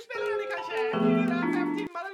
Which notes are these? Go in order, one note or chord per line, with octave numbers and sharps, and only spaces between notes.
G#4 C5
A5 B5
A4
F3 A3 B3 G4 G#4 B4
D4 E4 F4